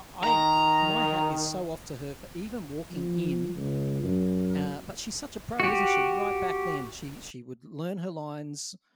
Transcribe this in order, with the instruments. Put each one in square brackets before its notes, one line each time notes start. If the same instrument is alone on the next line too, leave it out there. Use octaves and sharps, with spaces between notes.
[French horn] D#3 [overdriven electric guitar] A#5
[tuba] F3
C#2
F#2
[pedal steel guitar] F#4 G4